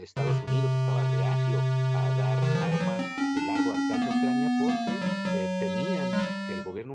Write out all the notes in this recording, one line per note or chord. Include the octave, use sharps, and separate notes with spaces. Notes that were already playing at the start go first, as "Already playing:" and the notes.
C#3
C3
C3
D#3
F3
E3
F3
F#3
C4
C#4
D4
C#4
C#4
B3
A#3
B3
A#3
G3
F#3
G3
F#3
G#3
G3